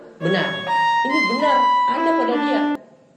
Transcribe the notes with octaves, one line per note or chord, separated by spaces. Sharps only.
C#5
A#5
C6
B5
E4
D4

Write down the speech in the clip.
benar? Ini benar, ada pada dia.